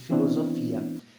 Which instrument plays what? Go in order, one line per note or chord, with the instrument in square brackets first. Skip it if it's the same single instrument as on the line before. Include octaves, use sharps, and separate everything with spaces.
[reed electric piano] E3 B3 C4 D4 E4